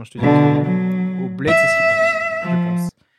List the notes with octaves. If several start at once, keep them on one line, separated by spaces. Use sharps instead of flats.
B2 D3
F#3
E5
F3